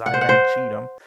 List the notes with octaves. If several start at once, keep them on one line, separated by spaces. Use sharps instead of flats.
F#5
C5
F#5
C5